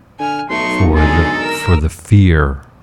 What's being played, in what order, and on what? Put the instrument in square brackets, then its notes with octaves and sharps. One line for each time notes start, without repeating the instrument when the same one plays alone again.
[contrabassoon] D3 [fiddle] G#5 F6
[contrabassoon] B1 [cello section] F#3 D#4 [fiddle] A3 C#6 [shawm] C6
[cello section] D3 D#4 [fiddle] G#3 G#4 [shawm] A4
[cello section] A#4 [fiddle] E6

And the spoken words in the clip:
for the for the fear